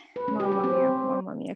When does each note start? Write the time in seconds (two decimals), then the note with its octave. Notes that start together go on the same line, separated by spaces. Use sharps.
0.16 B4
0.28 C#4
0.40 G4
0.52 G4
0.64 C4